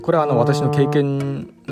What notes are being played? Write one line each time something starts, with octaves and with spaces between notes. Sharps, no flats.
D3